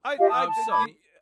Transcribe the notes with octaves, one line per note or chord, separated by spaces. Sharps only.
F4 G4 D#5 F5
A5 D#6
A5
A5 B5 D6 G#6